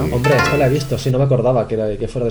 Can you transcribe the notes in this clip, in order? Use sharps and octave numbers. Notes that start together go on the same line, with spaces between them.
A4
F#4
F4
E5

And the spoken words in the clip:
muy- Hombre, esta la he visto, sí, no me acordaba que, era, que fuera de